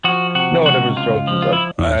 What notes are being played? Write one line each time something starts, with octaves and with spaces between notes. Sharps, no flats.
F3 F#4
C3 F#4
C#2 F#4
C#2 F4
F3
F4
E4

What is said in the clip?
No, there was drugs as well, Right.